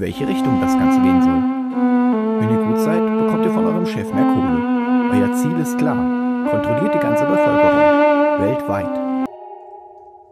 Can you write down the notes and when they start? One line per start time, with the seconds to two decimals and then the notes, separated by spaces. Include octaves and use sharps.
0.15 C4
1.73 B3
2.13 A3
4.09 C4
4.48 B3
5.66 B3
6.45 D4
8.81 C4